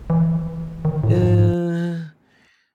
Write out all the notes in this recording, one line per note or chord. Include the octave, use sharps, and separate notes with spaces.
E3
D#3
A2
G#2